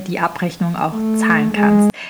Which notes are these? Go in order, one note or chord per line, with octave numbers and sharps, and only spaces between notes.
A3
G#3